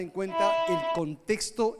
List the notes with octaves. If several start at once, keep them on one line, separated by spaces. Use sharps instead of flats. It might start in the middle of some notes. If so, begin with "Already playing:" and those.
E4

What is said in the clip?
en cuenta el contexto